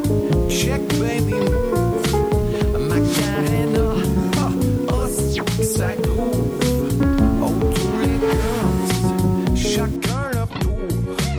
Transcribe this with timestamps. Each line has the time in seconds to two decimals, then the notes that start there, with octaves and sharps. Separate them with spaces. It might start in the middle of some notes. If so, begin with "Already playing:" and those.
Already playing: D4
0.10 G#3
0.30 F3
0.50 G#3
0.71 G#3
0.91 D4
1.11 D3
1.32 B4
1.52 B4
1.72 F4
1.93 A3
2.13 G#4
2.33 G#3
2.54 G#3
2.74 G#3
2.94 D4
3.14 D4
3.35 D3
3.55 D3
3.75 A3
3.96 F#3
4.16 F#3
4.36 C#4
4.57 B3
4.77 B4
4.97 G#3
5.18 G#3
5.38 G#4
5.59 A3
5.78 B4
5.99 A3
6.18 B3
6.39 C#3
6.59 B3
6.80 C#3
7.00 C#4
7.20 A2
7.40 C#4
7.61 A3
7.81 F#4
8.02 C#4
8.22 A4
8.42 A3
8.63 F#3
8.83 F#4
9.04 F#3
9.24 F#3
9.44 B2
9.65 G#3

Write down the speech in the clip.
check baby move. Macarena, ah, oh, que ça groove. Oh, tous les girls, chacun leur tour.